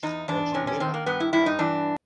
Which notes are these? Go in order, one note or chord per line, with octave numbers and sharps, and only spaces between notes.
E2 D#4
E2 D4
C3 C#4
C#4
D#3 C4
A#3
G2 B3
E4
G2 E4
D#4
E3 D4